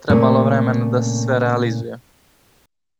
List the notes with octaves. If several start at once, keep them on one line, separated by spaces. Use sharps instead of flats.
A#2 C#3 A3 C4